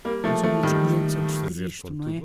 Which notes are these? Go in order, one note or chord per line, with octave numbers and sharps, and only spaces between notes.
G3 A#3
F3 A3
F3 A3
D#3 G3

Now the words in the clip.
mais ou menos 500 antes de Cristo, não é?